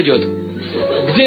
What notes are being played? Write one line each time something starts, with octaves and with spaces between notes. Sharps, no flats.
G2 F3 A4
C#5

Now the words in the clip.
идет. Где